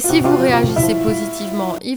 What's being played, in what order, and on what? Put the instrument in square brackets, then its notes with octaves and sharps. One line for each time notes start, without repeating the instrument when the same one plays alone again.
[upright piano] F4
[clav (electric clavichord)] C3 [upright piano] F#4
[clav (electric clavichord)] C3 [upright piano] F4
[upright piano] F#4
[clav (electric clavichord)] F3
[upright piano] F#4
[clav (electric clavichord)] C3 [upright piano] F4
[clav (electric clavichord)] F3
[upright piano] E4
[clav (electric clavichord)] F3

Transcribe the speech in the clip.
si vous réagissez positivement, il